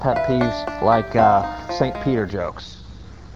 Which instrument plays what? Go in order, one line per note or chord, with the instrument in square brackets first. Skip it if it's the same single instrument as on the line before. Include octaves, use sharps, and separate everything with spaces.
[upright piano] F5
[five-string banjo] B4 [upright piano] E5
[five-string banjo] D4
D4
G4
[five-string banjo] C4 [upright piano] F5
[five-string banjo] D#4
F3
G#3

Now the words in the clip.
pet peeves like uh, St. Peter jokes.